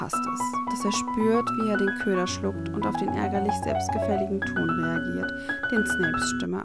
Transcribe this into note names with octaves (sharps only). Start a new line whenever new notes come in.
B3 E6
C#6
B3 B5
C#6
B3 B5
C#6
B5
B3 C#6
B5
B2 B5
C#6
B2 E6
E6
B3 F#6
G#6
B3 F#6
C#6
F#2
E3
B3 B5
G#5
F#2 G#5
F#5
F#2 F#5
G#5
F#2 G#5
E5
F#5
F#2 G#5
E5
C#5
F#5
F#2 E5
B2 G#6
F#6
E2 E6
F#6
C#4 F#6
C#4 F#6
C#4 G#6
F#6
E2 F#6
F#6
B2 G#6
E6
F#6
B2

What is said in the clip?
hasst es, dass er spürt, wie er den Köder schluckt und auf den ärgerlich selbstgefälligen Ton reagiert, den Snapes Stimme